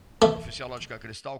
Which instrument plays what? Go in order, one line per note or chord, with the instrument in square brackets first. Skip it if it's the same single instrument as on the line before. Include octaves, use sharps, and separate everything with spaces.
[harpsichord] A3